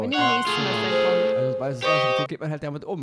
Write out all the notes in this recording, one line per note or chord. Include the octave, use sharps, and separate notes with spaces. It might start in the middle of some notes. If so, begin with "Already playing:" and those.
C#5 F#5 C6
A3 F4 G#4
C5
G4 C5 D#5 C#6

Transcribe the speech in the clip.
Leben, in dem ja, nächsten, genau. was dann kommt. Also weil es, ja, so, so, geht man halt damit um.